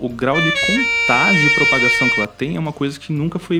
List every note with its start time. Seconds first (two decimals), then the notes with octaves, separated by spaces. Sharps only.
0.34 D5
0.55 C#5
0.77 A#4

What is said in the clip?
o grau de contágio e propagação que ela tem é uma coisa que nunca foi